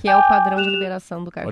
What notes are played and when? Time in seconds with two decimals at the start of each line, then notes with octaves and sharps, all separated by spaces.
0.07 G5 G#5 D6 G6
0.56 G4 F#6 E7 F7